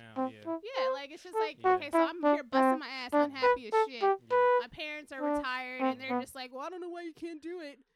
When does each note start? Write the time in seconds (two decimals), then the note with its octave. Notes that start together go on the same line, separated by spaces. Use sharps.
0.17 C4
0.46 E4
0.75 C5
1.35 A4
1.65 F#4
1.94 E4
2.24 D4
2.54 C4
3.13 D4
3.43 B4
3.73 A4
4.03 G4
4.31 B4
5.21 D4
5.80 C4
6.10 B3